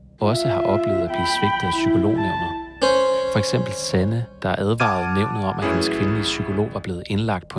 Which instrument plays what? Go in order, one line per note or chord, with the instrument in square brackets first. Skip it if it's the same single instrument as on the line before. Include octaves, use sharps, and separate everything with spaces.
[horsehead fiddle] F4 E5
G5 B5
E4
A5
[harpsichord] C#4 C5
[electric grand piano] F#5 A5 D6 F6 G#6 D#7
A2 E3 F#3 C#4 E4 G#4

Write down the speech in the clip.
også har oplevet at blive svigtet af psykolognævnet. For eksempel Sanne, der advarede nævnet om, at hendes kvindelige psykolog var blevet indlagt på